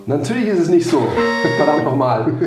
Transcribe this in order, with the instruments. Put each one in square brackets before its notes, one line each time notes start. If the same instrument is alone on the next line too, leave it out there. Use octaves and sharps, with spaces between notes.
[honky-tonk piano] A#3 [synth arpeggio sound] A#4 C6 E6 [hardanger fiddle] C#5 A#5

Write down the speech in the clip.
Natürlich ist es nicht so. Verdammt nochmal.